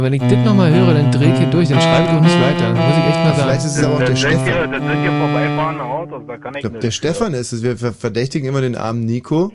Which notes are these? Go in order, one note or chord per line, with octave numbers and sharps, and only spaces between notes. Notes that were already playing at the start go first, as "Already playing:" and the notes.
B2
B2
C3
E3
F3
E3
C3
C3
D3